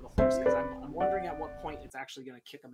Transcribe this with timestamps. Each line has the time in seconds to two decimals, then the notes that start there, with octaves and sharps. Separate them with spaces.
0.18 C4 C5 E5
0.46 B4 D5
1.00 D5 F#5